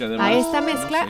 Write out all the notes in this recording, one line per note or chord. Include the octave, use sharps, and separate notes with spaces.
E4 A#4 G5 A#5
D5 F5